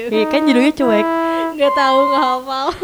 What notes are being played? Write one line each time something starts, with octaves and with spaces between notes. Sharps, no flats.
D#4
E4
C6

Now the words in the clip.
Iya kan judulnya cuek. Nggak tahu nggak hafal.